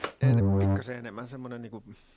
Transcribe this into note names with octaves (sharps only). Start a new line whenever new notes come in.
C3
A#2
G2